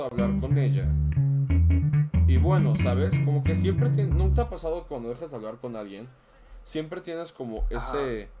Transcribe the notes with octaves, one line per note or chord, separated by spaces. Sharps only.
D2 G3
C#3
D2
C#3
E2 C#4
C#4
D3
D3
E2 F#3
A3
D3
G3
F#3
F#2 E3
C#3 E3
F#2 E3
C#3
C#2